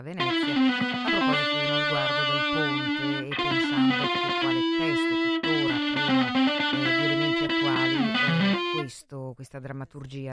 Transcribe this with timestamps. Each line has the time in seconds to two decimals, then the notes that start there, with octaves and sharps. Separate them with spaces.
0.20 F4
0.30 E4
0.43 D4
0.56 C4
0.69 B3
0.81 B3
0.94 B3
1.08 E4
1.21 C4
1.33 D4
3.39 F4
3.51 E4
3.64 D4
3.77 C4
3.90 B3
4.04 F4
4.15 F4
4.29 F4
4.41 E4
5.44 E4
5.70 D4
5.97 D4
6.09 C4
6.21 B3
6.35 C4
6.47 D4
6.60 D4
6.73 D4
6.85 E4
7.50 E4
7.76 E4
8.02 A3
8.14 B3
8.27 E3
8.41 G3
8.53 F4